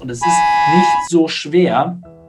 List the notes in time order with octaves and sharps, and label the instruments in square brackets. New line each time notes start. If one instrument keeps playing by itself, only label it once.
[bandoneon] G#5 B5